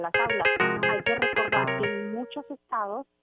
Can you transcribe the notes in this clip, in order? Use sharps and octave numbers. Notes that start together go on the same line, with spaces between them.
G#4 C5
A#4 C#5
G#4 C5
C3 F3 G#3 F#4 A#4
G#4 C5
A#4 C#5
G#4 C5
G#4 C5
C3 F#3 G#4 C5
A#4 C#5
A#4 C#5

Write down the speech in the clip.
las aulas. Hay que recordar que en muchos estados